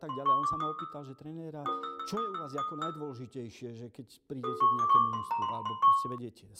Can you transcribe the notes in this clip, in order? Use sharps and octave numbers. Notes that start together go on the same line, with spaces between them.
C6
C#6
D6
D#6
E6
C#4 F4 A#4 C#5 D#6
E6
E6
D#6
E6
D#6
E6
C#4 F#4 A4 D#6
C#6
D6
C#6
D6
C6
A#5
C6
B5
C6
C#6